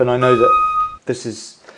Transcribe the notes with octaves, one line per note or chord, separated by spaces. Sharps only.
D#6